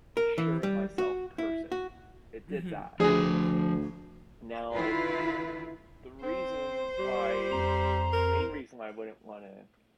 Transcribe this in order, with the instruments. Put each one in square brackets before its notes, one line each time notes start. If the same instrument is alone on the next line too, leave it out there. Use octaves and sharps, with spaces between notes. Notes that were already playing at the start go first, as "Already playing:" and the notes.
[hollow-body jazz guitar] A#4
E3
G3
F#4
E4
F#4
[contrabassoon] D2 [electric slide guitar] F3 G#5 [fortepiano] G#4
[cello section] D3 D#3 E4 F4 B4
[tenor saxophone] C4 [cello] C5
[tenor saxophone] G3
[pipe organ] F2 A#5
[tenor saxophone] A#4